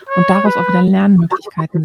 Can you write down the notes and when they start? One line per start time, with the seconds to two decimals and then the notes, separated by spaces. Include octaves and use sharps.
0.09 C#5
0.46 B4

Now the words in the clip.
und daraus auch wieder Lernmöglichkeiten